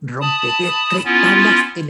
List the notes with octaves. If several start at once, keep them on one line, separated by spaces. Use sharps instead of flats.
A5 B5 D#6
B3 C#4 E4 F4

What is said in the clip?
rompe tres tablas en